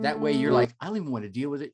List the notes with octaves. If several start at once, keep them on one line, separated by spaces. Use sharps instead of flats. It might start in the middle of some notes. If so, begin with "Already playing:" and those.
Already playing: A3
B2